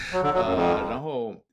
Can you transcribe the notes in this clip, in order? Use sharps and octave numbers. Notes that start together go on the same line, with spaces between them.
F#3
D3
F#3
F#2
F2